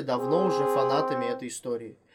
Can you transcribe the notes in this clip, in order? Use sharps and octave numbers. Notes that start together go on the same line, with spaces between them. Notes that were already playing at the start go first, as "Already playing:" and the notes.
C4 G#4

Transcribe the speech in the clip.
давно уже фанатами этой истории.